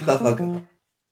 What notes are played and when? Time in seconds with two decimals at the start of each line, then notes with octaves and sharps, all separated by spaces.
0.01 D#3
0.11 C3
0.20 A#3
0.30 A3
0.39 F3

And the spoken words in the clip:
לך אחר כך.